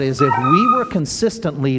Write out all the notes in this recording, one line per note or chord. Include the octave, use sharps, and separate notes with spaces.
E6
A#5
G5
D#6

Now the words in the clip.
is if we were consistently